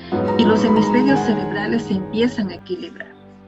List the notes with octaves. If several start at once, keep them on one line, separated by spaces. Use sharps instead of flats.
G#2 F#3 B3 D#4 F#5
A#5
G#2 F#3 B3 D#4
C#6
B5
D#3 G#3 D#4 A#5
D#3 G#3 D#4 G#5
F#5
G#5